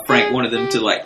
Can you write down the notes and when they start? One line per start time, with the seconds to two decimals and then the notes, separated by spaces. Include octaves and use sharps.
0.09 G#4
0.55 G4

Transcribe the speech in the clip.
Frank wanted them to like